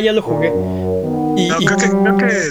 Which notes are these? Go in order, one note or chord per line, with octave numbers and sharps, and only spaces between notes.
A#2 D3
F#2
D#3 B3
F#3 G3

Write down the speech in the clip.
ya lo jugué. Y, no, creo que, creo que